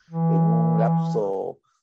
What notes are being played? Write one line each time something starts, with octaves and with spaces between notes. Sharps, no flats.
E3